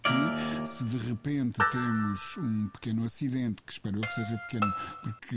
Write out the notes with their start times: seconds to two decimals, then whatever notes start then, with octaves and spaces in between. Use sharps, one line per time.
0.05 D#2 G#2 A#3 E4 F4 D5
1.60 D6 E6 F#6 G6 A6 A#6
4.03 F5
4.62 E6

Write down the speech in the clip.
que se de repente temos um pequeno acidente, que espero eu que seja pequeno, porque,